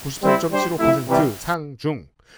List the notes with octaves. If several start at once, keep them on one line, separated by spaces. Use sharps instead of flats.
G3 C4 E4
G3 D4 G4 C5
C3 F3 A3 E4
C3 E3 G3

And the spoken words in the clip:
93.75%, 상중.